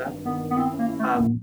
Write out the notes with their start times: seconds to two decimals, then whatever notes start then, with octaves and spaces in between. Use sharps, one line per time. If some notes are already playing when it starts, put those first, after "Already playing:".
Already playing: G#1
0.09 G2
0.25 D#3 B3
0.41 D#3
0.51 B3
0.57 C4 E4
0.73 C#4
0.79 A#3
0.88 E4
0.99 A3
1.05 E4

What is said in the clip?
that. Um,